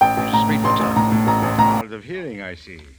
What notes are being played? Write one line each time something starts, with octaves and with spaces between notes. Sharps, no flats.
A1 G5
A1
A2 A#5
A2
A1 C6
A1
A2 A#5
A2
A1 A#5
A1
A2 A#5